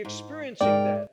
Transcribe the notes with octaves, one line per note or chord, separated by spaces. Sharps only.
G#2
G#2 A#4 D5 G5